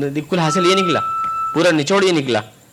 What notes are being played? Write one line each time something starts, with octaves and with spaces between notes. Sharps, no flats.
E6